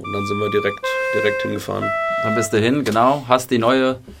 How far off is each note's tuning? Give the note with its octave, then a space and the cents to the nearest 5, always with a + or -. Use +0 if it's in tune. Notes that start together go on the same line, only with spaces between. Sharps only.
D6 +5
C5 +0
E5 +5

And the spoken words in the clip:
Und dann sind wir direkt, direkt hingefahren. Dann bist du hin, genau, hast die neue